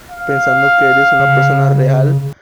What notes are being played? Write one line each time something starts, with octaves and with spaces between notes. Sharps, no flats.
F5
C#3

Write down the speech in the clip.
Pensando que eres una persona real.